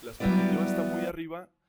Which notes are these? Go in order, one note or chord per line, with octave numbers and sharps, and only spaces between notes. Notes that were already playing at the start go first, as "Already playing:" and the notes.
F#3 G3 B3 E4 D5